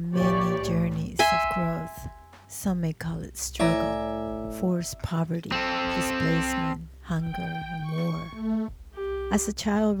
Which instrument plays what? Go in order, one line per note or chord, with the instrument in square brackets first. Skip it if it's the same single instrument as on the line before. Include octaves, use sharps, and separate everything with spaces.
[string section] A#2 E3 G4 C#5 D5 C#6
A2
[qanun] E5 G#5 C6
[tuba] A2 [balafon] E4 C#5 [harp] D5 G#5 A#5 [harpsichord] E5
[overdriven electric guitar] C4 A4
[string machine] G5
C#6
A3
[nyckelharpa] G4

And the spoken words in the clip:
many journeys of growth. Some may call it struggle, forced poverty, displacement, hunger, and war. As a child